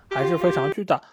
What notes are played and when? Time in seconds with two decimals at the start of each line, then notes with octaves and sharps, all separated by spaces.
0.11 G4
0.20 F4
0.41 G4